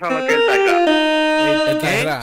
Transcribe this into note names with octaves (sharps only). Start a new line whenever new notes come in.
C4
A#4
G4
F4
D#4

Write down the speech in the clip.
saben lo que es el tairá. La-